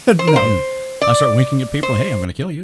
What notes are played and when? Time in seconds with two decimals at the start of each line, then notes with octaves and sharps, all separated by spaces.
0.19 C5
0.27 A#4
0.36 C5
1.01 D5
1.83 C5